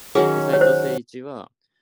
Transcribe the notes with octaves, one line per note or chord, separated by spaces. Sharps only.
D#3 F#3 C#4 G#4
C#5
C5